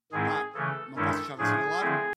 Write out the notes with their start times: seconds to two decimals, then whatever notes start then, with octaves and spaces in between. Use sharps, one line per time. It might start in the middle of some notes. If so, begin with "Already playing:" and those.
0.12 G#2 D#3 G#3 C4 E4 G#4
0.53 C#3 E3 A3 C#4 A4
0.96 G2 D#3 G#3 C#4 E4 A4
1.38 A2 F3 A3 D4 G#4
1.80 D3 F3 A3 C4 E4